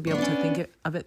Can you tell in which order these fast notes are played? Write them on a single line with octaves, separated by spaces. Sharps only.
C#5 D4 B3 D5 C#4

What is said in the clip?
be able to think of it